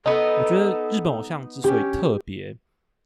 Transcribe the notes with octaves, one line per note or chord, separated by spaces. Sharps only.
B3 D#4 A4
C#4 G4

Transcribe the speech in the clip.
我觉得日本偶像之所以特别，